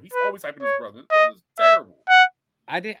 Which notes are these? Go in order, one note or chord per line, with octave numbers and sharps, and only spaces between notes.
B4
C#5
D#5
E5
F#5